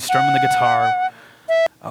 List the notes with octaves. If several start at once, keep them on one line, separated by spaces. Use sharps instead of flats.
F#5
E5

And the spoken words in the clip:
strumming the guitar? Uh,